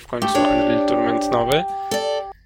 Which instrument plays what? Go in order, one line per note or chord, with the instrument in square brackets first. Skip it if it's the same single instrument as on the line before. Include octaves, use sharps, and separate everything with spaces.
[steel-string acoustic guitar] A3 [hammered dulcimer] G4
[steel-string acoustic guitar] D4 C#5 D5
A4 D5